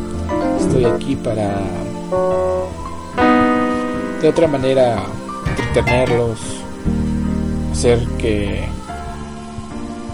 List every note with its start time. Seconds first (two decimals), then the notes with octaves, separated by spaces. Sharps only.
0.14 E2
0.29 D#4 F4 D5 B5
0.41 C4 D#4 C5 F5
0.57 F#3 D4 E4 G4
0.70 G1 C3 E3
0.83 F4 A4 B4 D#5 F5
2.12 F#3
3.18 B3 D#4
5.46 G1 A#2 D#3 F3
5.58 B2 G#3 A#4
5.70 C#2
5.87 F5 G#5 A5
6.06 D3 E3 F#5
6.85 D#1 D#2 G3 A#3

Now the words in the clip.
estoy aquí para de otra manera entretenerlos hacer que